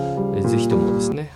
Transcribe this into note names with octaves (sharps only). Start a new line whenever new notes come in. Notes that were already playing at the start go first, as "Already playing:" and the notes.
Already playing: C#3 F3 F5
G3
A#2
G3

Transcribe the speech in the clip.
えぜひともですね。